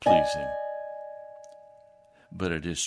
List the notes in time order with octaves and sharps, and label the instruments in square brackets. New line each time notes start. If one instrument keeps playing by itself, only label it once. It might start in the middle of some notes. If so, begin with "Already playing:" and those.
[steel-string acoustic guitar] D5 D#5 G#5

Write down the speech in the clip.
pleasing. But it is